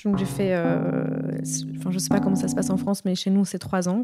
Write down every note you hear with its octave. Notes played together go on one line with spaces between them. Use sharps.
B1 C#3
D#3 C4
G1 D#3 B3 C#4